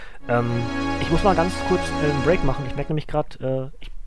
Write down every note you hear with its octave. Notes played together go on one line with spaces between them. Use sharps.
E2 C#4 C#5 G#5